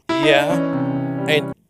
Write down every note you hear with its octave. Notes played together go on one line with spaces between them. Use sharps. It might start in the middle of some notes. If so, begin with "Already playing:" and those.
E4
D#4
D4
E3 C#4
C3
C3
G3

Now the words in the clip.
yeah. And